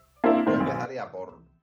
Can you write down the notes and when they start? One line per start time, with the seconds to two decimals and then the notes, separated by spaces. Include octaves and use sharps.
0.24 A#3 C4 D4 E4
0.46 A2 D#3 C4
0.60 B1